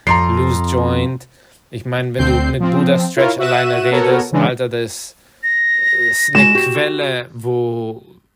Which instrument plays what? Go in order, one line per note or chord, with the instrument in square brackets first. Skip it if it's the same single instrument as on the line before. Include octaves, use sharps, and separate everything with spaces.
[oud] F2 [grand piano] A#5 C6 C7
[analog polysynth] D2 C4 G6 C7
F3 C4
E4 F4 A#4 C#5
F#4 E5 F#6 D#7 E7
B3 F#4 A4 A#4 C#5 F#5
C#3 E3 G#3 D4
[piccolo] A#6
[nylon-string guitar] G#3 F#4 G#5 [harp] E7
[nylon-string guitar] F#4 G4